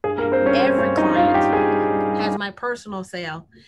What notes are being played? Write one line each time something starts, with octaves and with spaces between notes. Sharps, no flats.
G2 G#4
A#3 A#4
G2
C4 C5
G3 C#4 C#5
G2 C4 C5
G2 C#4 C#5
G3 D#4 D#5
G2 F4 F5
G2 G4 G5
G3 G#4 G#5
G3
G3
G3